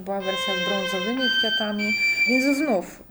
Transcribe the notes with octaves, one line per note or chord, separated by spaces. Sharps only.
C5
G6
D7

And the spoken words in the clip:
była wersja z brązowymi kwiatami. Więc znów